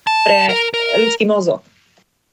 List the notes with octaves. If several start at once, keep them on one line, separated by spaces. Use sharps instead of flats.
A5
A#4
A#4